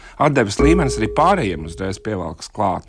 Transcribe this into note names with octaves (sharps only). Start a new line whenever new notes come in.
A#1 G#4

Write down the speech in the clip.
atdeves līmenis arī pārējiem uzreiz pievelkas klāt.